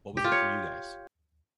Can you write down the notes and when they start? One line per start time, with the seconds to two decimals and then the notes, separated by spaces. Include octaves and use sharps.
0.17 G4
0.24 F4
0.32 C#5